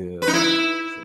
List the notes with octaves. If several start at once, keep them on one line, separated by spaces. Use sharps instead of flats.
B4
D#4
E4